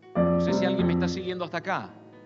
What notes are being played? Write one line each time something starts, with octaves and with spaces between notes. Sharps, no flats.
F2 D5
C3 G3
F2